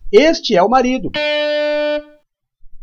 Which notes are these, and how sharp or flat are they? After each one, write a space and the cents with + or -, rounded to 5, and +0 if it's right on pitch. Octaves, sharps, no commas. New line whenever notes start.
D4 +25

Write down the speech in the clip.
Este é o marido.